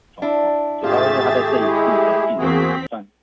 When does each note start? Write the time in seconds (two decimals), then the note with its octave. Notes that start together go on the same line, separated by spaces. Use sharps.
0.22 D4 E4
0.84 G#1 A3 F4 G4 G#4 E5 A6
1.63 G#3 E4
2.38 E2 A#3 C4 F#4 G#4 B6